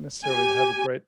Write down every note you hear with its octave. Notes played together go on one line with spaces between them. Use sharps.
G4 G#5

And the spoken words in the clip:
necessarily have a great